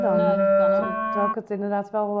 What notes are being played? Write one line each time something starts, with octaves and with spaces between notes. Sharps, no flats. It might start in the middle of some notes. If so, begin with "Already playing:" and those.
Already playing: G3
G3
A3